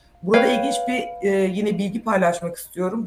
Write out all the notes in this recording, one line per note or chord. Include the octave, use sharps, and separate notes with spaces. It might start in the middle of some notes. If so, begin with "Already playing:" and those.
B4 C#5 F5 G5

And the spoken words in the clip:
Burada ilginç bir e, yine bilgi paylaşmak istiyorum.